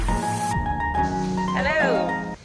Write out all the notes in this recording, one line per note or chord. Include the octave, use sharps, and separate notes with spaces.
A#2 F3 G#3 A#5
G#5
G#5
A#5
G#5
A#5
F#2 D#3 F#3 C#4 G#5
A#5
C6
C#5
D#5
G#2 F3 G#3 C4 D#4 F5
F5
A#5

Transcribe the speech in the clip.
Hello.